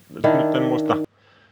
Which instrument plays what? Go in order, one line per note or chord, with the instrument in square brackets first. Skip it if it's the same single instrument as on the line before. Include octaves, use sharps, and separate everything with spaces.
[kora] D#3 D4 E4